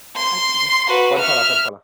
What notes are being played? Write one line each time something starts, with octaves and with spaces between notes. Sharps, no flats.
C6
F#4 B4
E5 F6